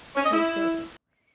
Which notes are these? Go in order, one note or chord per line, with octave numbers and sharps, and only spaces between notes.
C#4
D#5
E4